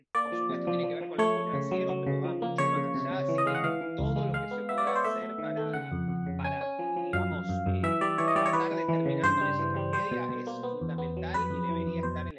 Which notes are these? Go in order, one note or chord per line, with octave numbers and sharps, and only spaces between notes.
A#3 D5
F3
C3
F3
F3
F3
A3 C#5
A3
C#3
F#3
F#3
C#3
F3
A#3
C#3 C#5
C#3
C3
C3
E3
D#5
G#3 F5
F#5
E3 F5
E3
C#2
G#3
G#3 F5
B3
B3 E5
D5
B3 C#5
C5
A3 E5
A3
D#3
A3
C#3 F#5
F2
F2
C#3
C#4 G#5
C#4
F3
F3
F#2 F5
F#2
F#2
F#2
E3 E5
G3 D5
E3 C#5
D#5
G3 D5
C#5
E3 B4
E3
E3
C#3
G2 C5
G3
E3
G3
G3 C5
B2
B2
A#3
B3
E2
B3
F#3
F2 B4
F2
E3
F2
B2 C5